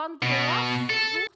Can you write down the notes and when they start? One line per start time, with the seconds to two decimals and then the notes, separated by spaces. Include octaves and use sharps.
0.22 B2
0.90 A4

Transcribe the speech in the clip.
Andreas, bror